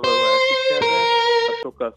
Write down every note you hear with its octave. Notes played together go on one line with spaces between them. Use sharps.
C5
A#4